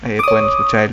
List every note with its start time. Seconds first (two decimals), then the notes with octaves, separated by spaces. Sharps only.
0.19 D6
0.23 D#6
0.28 C#5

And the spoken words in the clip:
eh, pueden escuchar el